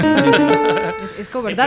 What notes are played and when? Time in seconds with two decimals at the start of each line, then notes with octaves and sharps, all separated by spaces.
0.03 D#4
0.15 C#4
0.27 A#4
0.38 D4
0.50 A4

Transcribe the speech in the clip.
Sí, sí. Es, es como Eh, verdad.